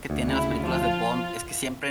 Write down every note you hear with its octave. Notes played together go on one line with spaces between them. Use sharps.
D2
C#3 E4
D2
F3 F4
F3